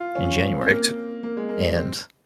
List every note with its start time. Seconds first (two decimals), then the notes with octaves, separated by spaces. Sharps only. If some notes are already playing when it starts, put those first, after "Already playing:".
Already playing: F4
0.15 C#4
0.61 C4
0.69 A#3
1.23 A#3
1.37 G#3
1.49 A#3
1.77 C4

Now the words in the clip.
in January, Perfect. and